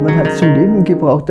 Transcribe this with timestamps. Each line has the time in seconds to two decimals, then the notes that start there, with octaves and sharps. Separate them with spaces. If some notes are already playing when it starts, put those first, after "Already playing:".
Already playing: C#2 C#3 G#3 D#4 G#4
0.08 F#3
0.25 D#3
0.42 D#3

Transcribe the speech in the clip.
Man hat zum Leben gebraucht.